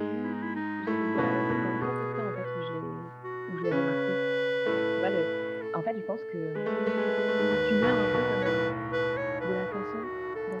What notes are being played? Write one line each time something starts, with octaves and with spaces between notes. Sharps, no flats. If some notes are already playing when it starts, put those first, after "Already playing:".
Already playing: G#2 G#3
E4
D#4
E4
D#4
A2 A3 E4
C#4
B2 B3
B2 B3
B2 B3 G#4
G#4
C#5
B4
F#4
A4
C#3 C#4 B4
A2 A3
A4
G#3 B4
A3
G#3
A3
G#3
A3
G#3
A3
G#2 G#3
D#2 D#3
B1 B2
B1 B2
C#5
A2 B4
B4
C#5
B4
G#4
F#4
A4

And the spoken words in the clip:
vu. Il y a, y a très peu de temps en fait où je l'ai où je l'ai remarqué. Ouais. Tu vois le, en fait, je pense que tu meurs un peu comme de la façon dont